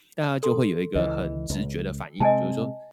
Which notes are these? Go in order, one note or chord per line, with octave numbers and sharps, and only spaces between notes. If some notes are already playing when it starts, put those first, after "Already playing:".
A4 C6
C#2 E3 D#5
C#2
C3 G#3 C4 D#5 G#5 A5